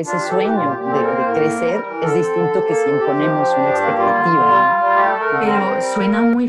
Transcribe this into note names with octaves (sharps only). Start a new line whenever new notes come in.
D4 F4
E3 G4
A4
E3 G4
A#2 F4
G4
A#2
G4
C4 A4
A#3 A#4
C5
A2 A#4
A#3
C3
G3
E3
D3 A4
C4
D3
C3
A#3
C3
C3 G4
F3
F3
D4
G2
A#3
G3 F4
D3
D3
G3
G3
G3
A3 G4
A3 A4
A#4
D3 A4
C4 A#4
C4
G3
A#3
A#3